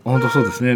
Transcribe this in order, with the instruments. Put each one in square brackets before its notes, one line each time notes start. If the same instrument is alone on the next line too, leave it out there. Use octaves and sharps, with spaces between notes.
[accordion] A#4